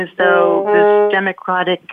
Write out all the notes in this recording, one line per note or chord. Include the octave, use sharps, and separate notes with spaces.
G3
G#3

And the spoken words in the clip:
as though this democratic